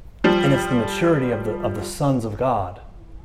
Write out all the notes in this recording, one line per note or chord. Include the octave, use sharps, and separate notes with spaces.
F3 G3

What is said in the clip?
And it's the maturity of the of the sons of God.